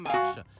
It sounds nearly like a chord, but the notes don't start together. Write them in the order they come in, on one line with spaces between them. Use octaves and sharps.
G#5 F5 F#4